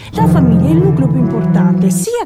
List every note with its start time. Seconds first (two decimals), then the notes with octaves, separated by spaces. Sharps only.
0.14 F2 C3 D#3 F3
0.65 D3 E3
1.17 E3 F#3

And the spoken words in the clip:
La famiglia è il nucleo più importante, sia